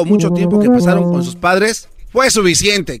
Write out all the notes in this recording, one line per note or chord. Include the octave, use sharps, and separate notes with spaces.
G#3
E3
F3
F3
G#3
B3
F3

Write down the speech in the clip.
o mucho tiempo que pasaron con sus padres fue suficiente,